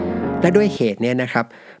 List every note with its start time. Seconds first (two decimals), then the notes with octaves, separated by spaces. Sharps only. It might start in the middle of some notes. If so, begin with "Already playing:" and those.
Already playing: F2 G#2 F#3
0.08 A#3
0.23 C#3
0.39 G#3